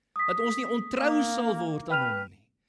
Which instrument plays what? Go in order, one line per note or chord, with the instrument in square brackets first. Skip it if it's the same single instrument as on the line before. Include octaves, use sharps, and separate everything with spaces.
[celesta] D#6 B6
[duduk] A#3
[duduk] B4 [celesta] G5 F6 F7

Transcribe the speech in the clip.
Dat ons nie ontrou sal word aan hom nie.